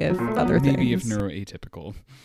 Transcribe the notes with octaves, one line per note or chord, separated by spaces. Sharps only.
F#3
A#2
A3
B3
F#3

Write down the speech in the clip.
if other Maybe things. Maybe if neuroatypical.